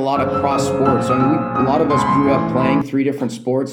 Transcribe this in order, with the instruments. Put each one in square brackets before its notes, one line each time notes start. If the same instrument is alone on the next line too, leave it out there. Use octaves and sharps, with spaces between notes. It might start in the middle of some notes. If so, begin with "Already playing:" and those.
[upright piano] G1 F#2 C#3 F3 E6
E6
G1 F#2 C#3 F3 D#6
B1 A#2 F3 E6
D#6
B1 A#2 F3 E6
C#2 B2 D#6
C#2 B2 C6
B5
C6
A#1 A2 E3
A2 E3 B5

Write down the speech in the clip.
lot of cross sports. So I mean, we, a lot of us grew up playing three different sports.